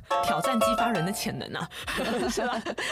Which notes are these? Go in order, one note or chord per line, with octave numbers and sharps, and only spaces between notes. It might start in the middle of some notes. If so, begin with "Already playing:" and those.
D3 F3 A#3 A4 C#5
D5 F5
C#5 E5
C#5 E5
D3 G3 A#3 F5
E5 G5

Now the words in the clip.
挑战激发人的潜能啊！是吧？